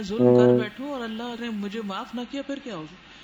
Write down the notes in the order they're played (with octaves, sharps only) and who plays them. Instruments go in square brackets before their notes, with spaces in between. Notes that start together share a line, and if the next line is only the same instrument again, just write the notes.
[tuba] B2